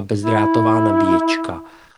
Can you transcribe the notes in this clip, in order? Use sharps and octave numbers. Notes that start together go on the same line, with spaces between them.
E4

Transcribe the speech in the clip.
bezdrátová nabíječka.